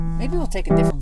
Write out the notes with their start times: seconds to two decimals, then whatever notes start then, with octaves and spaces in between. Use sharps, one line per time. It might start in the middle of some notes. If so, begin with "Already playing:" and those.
Already playing: E3
0.70 E3 G3